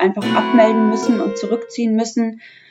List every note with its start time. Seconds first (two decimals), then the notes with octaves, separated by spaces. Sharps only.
0.21 F#3 A3 B3 C4 E4 F#4
1.02 A#4 C5